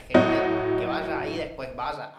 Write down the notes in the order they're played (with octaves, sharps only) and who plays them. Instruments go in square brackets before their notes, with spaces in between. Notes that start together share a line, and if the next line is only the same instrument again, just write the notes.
[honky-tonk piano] A2 F#3 F#4 D#5